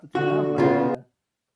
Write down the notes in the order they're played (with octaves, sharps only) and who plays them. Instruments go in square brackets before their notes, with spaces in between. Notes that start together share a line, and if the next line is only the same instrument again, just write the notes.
[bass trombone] D3 [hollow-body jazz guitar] F#4
[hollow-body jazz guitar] C#3 F4 [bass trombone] B3